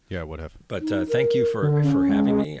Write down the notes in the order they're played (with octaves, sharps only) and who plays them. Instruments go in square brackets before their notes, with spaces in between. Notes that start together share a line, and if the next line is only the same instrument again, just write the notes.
[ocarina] D#4
A#4
[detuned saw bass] D3 [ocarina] A4
[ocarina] C#4
[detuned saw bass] G#3